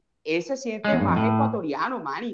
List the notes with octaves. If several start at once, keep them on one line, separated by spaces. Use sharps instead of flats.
G#3
E2
G2
F2
A2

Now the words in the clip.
él se siente más ecuatoriano, Manny.